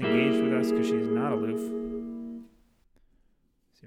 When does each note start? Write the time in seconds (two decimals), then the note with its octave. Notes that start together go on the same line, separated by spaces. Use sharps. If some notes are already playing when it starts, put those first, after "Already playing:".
0.02 G3 A#3 E4 G#4